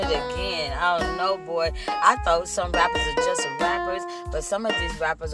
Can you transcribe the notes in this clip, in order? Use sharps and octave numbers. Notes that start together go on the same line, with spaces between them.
C#4
B3
F#4
G#4
A#4
A#4
B4
A#4
F4
A#4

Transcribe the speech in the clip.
it again. I don't know, boy. I thought some rappers are just rappers, but some of these rappers